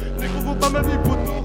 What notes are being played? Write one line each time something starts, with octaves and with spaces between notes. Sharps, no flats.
F#3
D#2